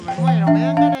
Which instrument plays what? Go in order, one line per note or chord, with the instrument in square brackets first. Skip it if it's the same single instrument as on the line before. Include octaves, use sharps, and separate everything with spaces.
[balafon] G5
E3
G5
D4 E5
D4 F5